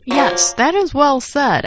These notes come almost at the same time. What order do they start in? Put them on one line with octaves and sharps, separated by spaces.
F#3 F3 A#3